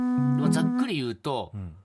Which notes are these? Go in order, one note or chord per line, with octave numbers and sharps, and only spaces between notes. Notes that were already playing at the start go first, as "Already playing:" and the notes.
Already playing: B3
C#3
E3 G#3